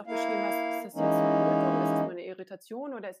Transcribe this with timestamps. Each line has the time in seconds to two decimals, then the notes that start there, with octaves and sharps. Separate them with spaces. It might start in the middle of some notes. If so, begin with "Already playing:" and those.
0.07 A#3 E4 F5
0.95 E3 G#3 A#3 C#4 D#4